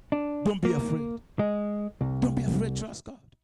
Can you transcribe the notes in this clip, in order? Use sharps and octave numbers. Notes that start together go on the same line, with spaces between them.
D4
A#3
G#3
C2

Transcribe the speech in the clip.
Don't be afraid. Don't be afraid. Trust God.